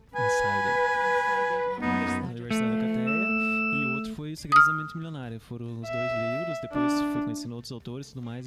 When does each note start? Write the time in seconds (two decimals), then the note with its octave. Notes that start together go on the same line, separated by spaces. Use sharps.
0.16 B4 G#5
1.81 F#2 B3 D#4
2.51 A3
3.07 E6
4.52 D#6 F6
5.86 E5
6.72 D4